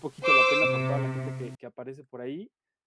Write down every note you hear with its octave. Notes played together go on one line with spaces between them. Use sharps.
C5 D6 E6
C3